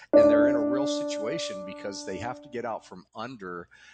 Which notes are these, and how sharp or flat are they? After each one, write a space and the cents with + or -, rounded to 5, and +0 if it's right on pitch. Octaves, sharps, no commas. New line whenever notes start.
D4 -5